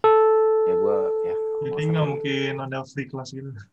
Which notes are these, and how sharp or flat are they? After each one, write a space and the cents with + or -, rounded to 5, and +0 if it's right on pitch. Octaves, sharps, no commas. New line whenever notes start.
A4 -5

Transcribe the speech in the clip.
ya gue ya Jadi nggak mungkin ada free kelas gitu.